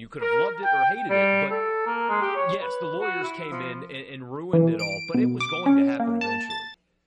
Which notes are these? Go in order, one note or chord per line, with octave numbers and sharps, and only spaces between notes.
A#4
G5
G3
A4
A#3
G#3
G4
C#5
B4
F#4
E4
F3
E3
D7
B2
D6
C#4
A#3
A5
A6